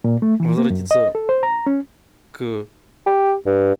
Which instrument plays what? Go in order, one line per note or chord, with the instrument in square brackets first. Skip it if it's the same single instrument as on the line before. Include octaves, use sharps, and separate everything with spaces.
[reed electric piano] A#2
A3
E3
A#3
F#2
D#5
A4
C5
A#5
C#4
[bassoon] G4
G2